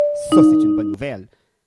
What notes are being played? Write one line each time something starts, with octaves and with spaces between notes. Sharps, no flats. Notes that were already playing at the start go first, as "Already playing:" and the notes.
Already playing: D5
D#4